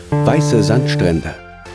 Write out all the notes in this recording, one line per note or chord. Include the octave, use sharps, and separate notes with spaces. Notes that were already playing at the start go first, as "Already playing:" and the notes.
D3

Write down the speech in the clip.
weiße Sandstrände,